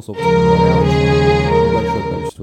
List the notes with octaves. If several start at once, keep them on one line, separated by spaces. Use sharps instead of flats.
D#2 C#3 F3 G#3 A#4
G#4
A#4